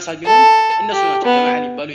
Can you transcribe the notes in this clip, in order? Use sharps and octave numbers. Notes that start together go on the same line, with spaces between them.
A4
G4
B3